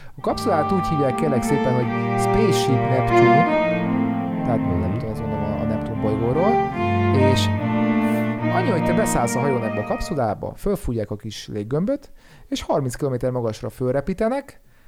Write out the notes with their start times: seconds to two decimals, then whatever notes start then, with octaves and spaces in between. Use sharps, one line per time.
0.22 G2 D#3 A3 G4
1.04 A2 G3 A#3
1.45 A4
1.85 A#2 G3 A#3 G4
2.68 A#2 G3 A#3
3.09 F4
3.50 A2 F3 A#3 D#4
3.90 C4
4.31 F2 D#3 A3
5.12 D#2 D3 F3 A3 D4
5.95 D2 C3 F3 A3 C4
6.36 G4
6.76 G2 F3 A3 F4
7.17 D#4
7.58 A#2 A3 D4
8.40 A#2 F3 A#3 D#4
8.81 D#4
9.22 A2 G3 A#3 A#4
9.63 D#5